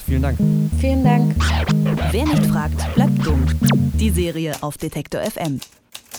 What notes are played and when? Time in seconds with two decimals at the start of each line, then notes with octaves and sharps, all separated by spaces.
0.08 D#2
0.39 D#3 G#3
0.72 D#2
1.04 D#3 G#3
1.36 D#2
1.68 D#3 G#3
2.00 D#2
2.33 D#3 G#3
2.64 D#2
2.97 C#3 G3 A#3
3.29 D#2
3.61 C#3 G3 A#3
3.94 D#2